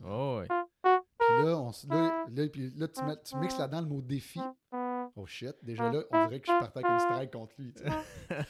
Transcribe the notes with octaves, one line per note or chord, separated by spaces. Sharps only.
F4
F#4
A#4
E4
C4
C4
C4
B3
A#3
E4
F4
F4
D#4